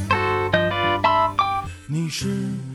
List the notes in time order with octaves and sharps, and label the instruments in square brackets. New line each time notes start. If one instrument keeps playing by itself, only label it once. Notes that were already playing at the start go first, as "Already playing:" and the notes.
[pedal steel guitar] F#4 A4 C5
F3 D#5 G6
F4 B4 D5
E5 A5 B5 C6 E6
G5 D6